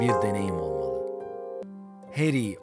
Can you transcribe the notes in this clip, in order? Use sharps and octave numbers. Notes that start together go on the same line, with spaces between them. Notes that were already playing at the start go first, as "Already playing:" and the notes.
Already playing: G4 A#4 F5
G#4 C5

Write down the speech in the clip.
bir deneyim olmalı. Harry'i